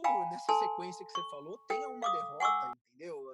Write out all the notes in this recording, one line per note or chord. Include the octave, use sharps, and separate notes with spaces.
F5 G5 G#5 A#5 B5
A4 G#5 A5 C6
C#6
A4 G5
F5 D6 D#6
F#5 G#5 C#6 D6 E6